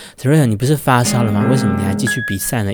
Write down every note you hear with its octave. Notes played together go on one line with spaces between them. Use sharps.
E2 G#3
C3 A#3
G#6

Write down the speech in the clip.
，Zverev 你不是发烧了吗？为什么你还继续比赛呢？